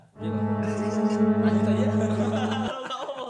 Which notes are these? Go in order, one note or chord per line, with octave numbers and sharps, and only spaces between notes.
G#2 G#3 A3